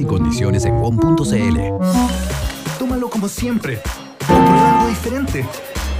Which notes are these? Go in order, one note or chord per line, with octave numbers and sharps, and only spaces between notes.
D#3
A#3
B2
A#2
E4
C#2
A#3
G2
F#3
B3
F#3
D2 D#3 F3 F#3 A#3 C4 A5